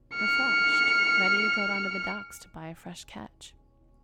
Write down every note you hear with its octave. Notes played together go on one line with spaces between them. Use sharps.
F6 C#7